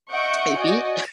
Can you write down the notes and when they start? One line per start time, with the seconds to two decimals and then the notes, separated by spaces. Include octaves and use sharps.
0.10 D#5 E5 F#5 C#6 G6 D7
0.57 F#4 D5 D#5 G#5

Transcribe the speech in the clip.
Et puis,